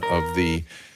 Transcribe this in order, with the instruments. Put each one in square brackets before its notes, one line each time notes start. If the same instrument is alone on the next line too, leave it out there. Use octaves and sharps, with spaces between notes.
[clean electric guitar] A#4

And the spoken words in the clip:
of the